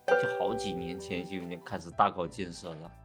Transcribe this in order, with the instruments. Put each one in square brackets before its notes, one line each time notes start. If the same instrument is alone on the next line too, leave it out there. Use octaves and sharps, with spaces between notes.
[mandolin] G4 [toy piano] B4 C#5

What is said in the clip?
就好几年前就已经开始大搞建设了。